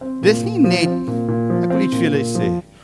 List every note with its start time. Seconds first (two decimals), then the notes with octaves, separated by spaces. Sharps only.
0.01 C4
0.23 A#2
0.43 A#2
0.64 F3
0.86 C4
1.07 A#2
1.28 A#2
1.50 F3
1.70 C4
1.92 A#2
2.14 A#2
2.35 F3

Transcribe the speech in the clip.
dis nie net ek wil iets vir julle sê.